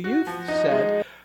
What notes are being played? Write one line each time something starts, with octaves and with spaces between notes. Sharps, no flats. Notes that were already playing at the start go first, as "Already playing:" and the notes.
F#4
F3
D#4
G#3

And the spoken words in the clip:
youth said,